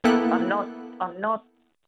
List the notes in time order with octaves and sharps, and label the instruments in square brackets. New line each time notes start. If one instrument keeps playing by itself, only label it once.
[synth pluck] A#3 B3 E4 A4 G5 F#6